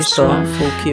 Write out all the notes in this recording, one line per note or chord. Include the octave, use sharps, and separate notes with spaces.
E3